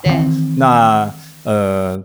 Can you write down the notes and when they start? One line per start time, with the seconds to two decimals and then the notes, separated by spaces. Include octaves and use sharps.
0.06 D#3 E3 G3 C4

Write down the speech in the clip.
对，那呃。